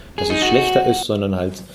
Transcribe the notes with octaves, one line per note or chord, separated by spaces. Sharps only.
G#4
D#4
F#4